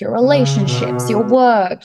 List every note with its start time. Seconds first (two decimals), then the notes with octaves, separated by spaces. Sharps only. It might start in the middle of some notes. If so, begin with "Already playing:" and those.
0.20 C#3
0.67 B2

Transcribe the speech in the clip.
your relationships, your work,